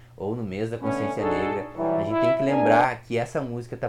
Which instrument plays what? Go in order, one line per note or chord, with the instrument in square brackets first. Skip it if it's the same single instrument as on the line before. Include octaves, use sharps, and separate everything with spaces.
[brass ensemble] D3 A3 B3 C#4
D4 D#4 F#4 G#4 A4
E3 F#3 G3
E4
B3 D4 G#4 A#4 G#5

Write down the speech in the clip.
ou no mês da consciência negra a gente tem que lembrar que essa música está